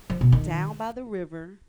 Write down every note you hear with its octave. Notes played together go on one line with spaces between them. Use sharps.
F3
B2
D#3